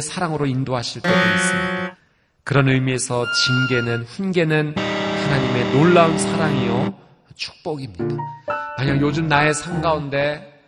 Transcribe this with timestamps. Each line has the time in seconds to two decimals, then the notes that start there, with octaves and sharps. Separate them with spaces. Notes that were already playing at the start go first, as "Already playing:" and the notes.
1.04 F3 F#3
3.25 F6
4.77 G3 D#4
7.99 A#2 D3
8.18 A#5
8.48 D5 A5 E6 F#6
8.85 G1 E4
9.34 E6 F#6
9.71 E2 D#3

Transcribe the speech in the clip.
사랑으로 인도하실 때도 있습니다. 그런 의미에서 징계는 훈계는 하나님의 놀라운 사랑이요 축복입니다. 만약 요즘 나의 삶 가운데